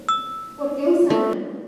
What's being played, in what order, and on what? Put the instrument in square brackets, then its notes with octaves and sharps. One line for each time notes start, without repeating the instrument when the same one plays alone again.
[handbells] E6
[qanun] A3